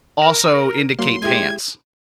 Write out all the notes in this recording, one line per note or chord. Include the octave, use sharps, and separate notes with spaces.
A#4
F#3 A#3 C6
G#3 E4 G4 G#6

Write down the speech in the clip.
also indicate pants?